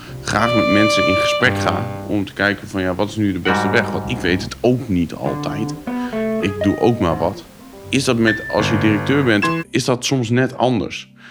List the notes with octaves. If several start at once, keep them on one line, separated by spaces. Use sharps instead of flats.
D5
G2
G#2 G3 F#4 A#4 F#5
D3
B3
A3
G#4
D#5
G#2
A6
G1
E3 C6 G#6 E7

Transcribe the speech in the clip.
graag met mensen in gesprek ga om te kijken van ja, wat is nu de beste weg? Want ik weet het ook niet altijd. Ik doe ook maar wat. Is dat met als je directeur bent, is dat soms net anders?